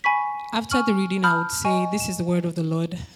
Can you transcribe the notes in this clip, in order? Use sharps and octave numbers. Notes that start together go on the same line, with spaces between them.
G#5 B5 C#6 B6
G#5 C#6 F6 F#7
A5 B5 D#6 F6 G6
D#5 G#5 C#6
E7